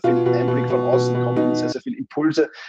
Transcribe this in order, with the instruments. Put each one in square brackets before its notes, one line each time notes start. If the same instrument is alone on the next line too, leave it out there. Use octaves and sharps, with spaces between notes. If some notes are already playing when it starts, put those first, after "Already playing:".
[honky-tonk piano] B2 F4
B2
B2
B2
B2
B2
B2 D#4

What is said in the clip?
viel Einblick von außen kommt und sehr, sehr viel Impulse